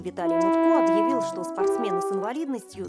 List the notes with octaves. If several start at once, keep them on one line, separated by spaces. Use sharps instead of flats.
E4
G4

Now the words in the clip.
Виталий Мутко объявил, что спортсмены с инвалидностью